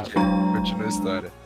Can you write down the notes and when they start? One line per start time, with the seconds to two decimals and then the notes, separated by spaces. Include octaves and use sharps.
0.16 F#3 G#3 D4 A#5